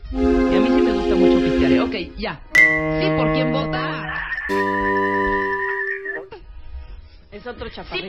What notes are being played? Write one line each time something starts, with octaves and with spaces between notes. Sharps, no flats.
C4 F4 G#4 C5
D#3 B6 C7
G2 G4 B5